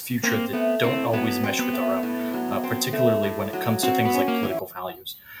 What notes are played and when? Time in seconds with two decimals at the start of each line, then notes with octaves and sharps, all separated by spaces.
0.23 A#3 C4
0.53 A3 B3
0.84 A2 C4
1.13 F#3 B3
1.44 C4
1.59 B3
1.73 A3
2.03 A2
2.34 F#3
2.63 C4
2.93 A3
3.23 A2
3.53 F#3
3.83 C4 F#4
4.05 B3
4.14 C#4
4.28 A#3
4.43 E3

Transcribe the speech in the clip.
future that don't always mesh with our own, uh, particularly when it comes to things like political values.